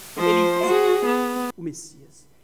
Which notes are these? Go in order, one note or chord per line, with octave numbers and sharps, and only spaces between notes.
F3 C5
F#4 G#4
B3